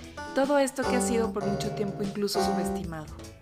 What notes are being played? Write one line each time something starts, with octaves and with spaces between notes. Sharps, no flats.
D4
G3 B3 C#4 D4 A4
D#2 C#3
F3 G3 F#4 G4